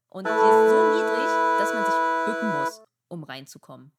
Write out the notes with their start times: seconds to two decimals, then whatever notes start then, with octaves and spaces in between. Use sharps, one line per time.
0.25 A3 E4 A4 B4